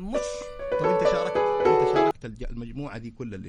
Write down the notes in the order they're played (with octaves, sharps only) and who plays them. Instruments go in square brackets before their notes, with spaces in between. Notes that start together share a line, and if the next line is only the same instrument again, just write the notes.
[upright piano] B4 D5
C#5
B4
A4 C#5
B4 D5
G#4 B4
B4
F#4 A4
E4 G#4